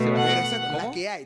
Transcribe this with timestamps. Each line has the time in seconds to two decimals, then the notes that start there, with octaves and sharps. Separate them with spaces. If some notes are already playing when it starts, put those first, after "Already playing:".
Already playing: B2 A3
0.17 F#5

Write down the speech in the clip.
Sebastián? Pero exacto, las que hay.